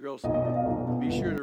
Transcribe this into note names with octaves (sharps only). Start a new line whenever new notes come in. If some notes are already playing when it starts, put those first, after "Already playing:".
B1 D#5
D#5
B2 D5
F5
B1
B2
G1